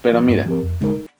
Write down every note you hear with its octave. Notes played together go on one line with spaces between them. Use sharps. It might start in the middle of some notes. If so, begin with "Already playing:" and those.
F3 A#3
G2
F3 C4 G4 A#4
F2
C#3 G#3 D#4 A#4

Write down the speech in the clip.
Pero mira,